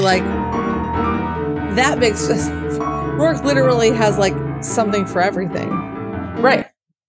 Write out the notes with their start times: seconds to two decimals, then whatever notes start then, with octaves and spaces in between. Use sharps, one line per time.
0.11 E2 E3 G3 A#3
0.31 E1 A#5
0.52 E2 E3 G3 A#3 C#6
0.73 E1 A#5
0.84 A#5
0.93 E2 E3 G3 A#3 E6
1.04 D6
1.14 E2 A#5
1.35 D3 A3
1.56 E2
1.76 D3 A3
1.97 E2
2.18 D3 A3
2.39 E2
2.59 D3 A3
2.80 D2 C#6
3.01 C#3 E3 A3
3.22 D2
3.43 C#3 E3 A3
3.63 D2 D6
3.84 C#3 E3 A3
4.05 D2
4.26 C#3 E3 A3
4.46 A1
4.67 A2 G3
4.88 A1 E6
5.09 A2 G3
5.30 A1
5.50 A2 G3
5.71 A1 D6
5.92 A2 G3
6.13 F2
6.33 D3 G3 A#3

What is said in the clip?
like that makes sense. Roarke literally has like something for everything. Right.